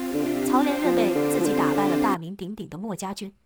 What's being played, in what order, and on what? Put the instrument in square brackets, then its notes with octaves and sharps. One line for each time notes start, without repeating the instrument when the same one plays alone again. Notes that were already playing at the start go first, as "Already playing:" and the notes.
Already playing: [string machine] C4 F4
D4 G4
[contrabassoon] D3
C3
[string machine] G4 C5
[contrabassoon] F3
D3
F3
D3
D3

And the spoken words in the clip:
曹连认为自己打败了大名鼎鼎的墨家军。